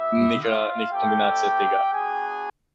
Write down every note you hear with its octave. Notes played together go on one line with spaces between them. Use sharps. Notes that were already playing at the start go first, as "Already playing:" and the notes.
Already playing: B3 E4 G4 E5
F4 F5
A3 C4 E4 G4 G5
B3 D4 F#4 G#4 G#5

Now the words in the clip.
Mhm. Neka, neka kombinacija tega.